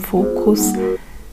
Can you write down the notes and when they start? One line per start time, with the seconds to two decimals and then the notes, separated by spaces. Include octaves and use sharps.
0.17 B3 G#4 C5
0.30 F4
0.41 D#4 G#4
0.58 G3 A#3 B3 F#5
0.74 F#4 A#4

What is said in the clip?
Fokus